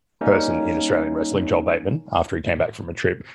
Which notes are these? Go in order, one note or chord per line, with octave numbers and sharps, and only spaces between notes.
G3 A#3 C#4 D#4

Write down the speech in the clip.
person in Australian wrestling, Joel Bateman, after he came back from a trip.